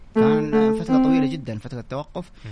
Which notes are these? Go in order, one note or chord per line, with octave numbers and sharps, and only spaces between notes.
A3
A3
C4